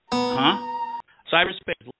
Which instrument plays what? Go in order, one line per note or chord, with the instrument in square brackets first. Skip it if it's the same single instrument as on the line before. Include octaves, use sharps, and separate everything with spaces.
[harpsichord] B3 [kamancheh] A#5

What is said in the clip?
Huh? Cyberspace.